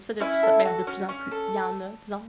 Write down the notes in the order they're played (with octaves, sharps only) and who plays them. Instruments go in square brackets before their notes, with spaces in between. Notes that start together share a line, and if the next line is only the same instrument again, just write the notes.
[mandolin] C#4 E4 E5
A4
F#4
C#4
C#4
A4